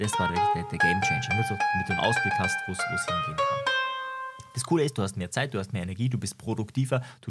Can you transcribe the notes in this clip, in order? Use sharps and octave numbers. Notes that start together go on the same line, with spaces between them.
C5
A#4
G#4
G#5
G5
G5
G#5
G5
G#5
G5
G#5
G5
F5
D#5
C#5
C5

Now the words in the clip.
Das war wirklich der, der Game Changer. Damit du einen Ausblick hast, wo es hingehen kann. Das Coole ist, du hast mehr Zeit, du hast mehr Energie, du bist produktiver, du